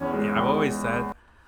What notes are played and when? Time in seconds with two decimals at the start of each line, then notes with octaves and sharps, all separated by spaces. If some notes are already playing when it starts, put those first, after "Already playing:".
Already playing: E2 C#4
0.13 G#3
0.36 E2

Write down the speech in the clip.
Yeah, I've always said